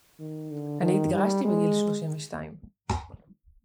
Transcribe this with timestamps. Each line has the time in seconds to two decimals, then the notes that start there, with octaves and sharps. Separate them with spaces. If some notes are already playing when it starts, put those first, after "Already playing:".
0.20 D#3
0.51 D3
0.82 D#3
1.13 G3
1.45 G#3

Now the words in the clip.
אני התגרשתי בגיל 32.